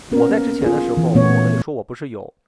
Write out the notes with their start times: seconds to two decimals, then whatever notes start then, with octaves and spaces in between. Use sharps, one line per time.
0.12 A#3 B3 C#4 A#4
0.62 F4 G#4
0.97 E3
1.15 A#2 A3 B3 C#5